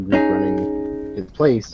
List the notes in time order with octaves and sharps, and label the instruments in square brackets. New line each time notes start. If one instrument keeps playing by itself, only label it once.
[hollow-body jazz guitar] C#4 D#4 G#4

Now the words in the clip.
group running his place.